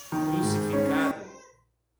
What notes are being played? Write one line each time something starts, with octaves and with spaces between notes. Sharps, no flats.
D#3
G#2
C#4